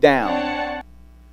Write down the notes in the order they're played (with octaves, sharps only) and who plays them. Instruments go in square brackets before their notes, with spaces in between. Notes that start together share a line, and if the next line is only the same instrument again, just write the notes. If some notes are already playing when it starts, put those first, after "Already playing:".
[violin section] C4 D4 C#5 F#5 A5